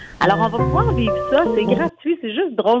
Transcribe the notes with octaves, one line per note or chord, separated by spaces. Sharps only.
E3 A6
D2 C3 F#4 C5 C6
D5
A3 A#4
F3 G3